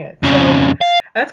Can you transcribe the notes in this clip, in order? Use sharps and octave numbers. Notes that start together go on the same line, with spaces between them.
F2 C#3
F5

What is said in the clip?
it so that's